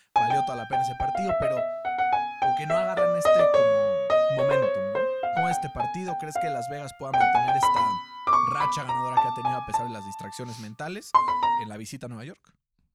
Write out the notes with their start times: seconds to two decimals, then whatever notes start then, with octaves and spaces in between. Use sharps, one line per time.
0.16 G#5
0.30 G5
0.73 G5
1.00 G5
1.15 F5
1.29 E5
1.42 D#5
1.57 E5
1.85 F#5
1.98 F#5
2.13 G#5
2.42 G5
2.70 E5
2.97 D5
3.25 D#5
3.39 D5
3.54 C#5
4.10 D#5
4.39 C#5
4.51 C5
4.62 C#5
4.95 C5
5.23 F5
5.37 F#5
5.51 G5
5.80 G#5
6.08 G5
6.35 F5
7.14 G5
7.20 F#5
7.35 G#5
7.48 G5
7.63 B5
7.76 B5
8.27 D6
8.33 C#6
8.60 B5
8.89 A#5
9.17 A5
9.45 G#5
9.74 A5
11.14 C6
11.28 B5
11.43 A#5